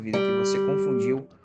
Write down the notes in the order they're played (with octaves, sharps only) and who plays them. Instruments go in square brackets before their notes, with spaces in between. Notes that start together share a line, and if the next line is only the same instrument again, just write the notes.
[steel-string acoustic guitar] G3